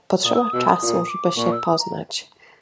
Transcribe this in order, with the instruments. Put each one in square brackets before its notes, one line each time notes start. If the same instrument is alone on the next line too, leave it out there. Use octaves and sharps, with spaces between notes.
[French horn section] A#2 [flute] D#6
[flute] E6
D#6
[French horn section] B2 [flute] E6
[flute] D#6
[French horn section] A#2
[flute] D6
[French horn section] A#2 [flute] C#6
[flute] E6
D#6
A#5